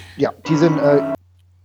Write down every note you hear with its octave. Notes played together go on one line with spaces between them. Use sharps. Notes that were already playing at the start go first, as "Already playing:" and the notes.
D#3 C#4 D4 B4
E5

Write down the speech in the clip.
Ja, die sind äh,